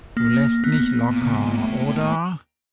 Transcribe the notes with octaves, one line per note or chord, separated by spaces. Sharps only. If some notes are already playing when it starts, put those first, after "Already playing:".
A#3
B3
A#2
C#3
C3
A#2
A2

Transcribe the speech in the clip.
Du lässt nicht locker, oder?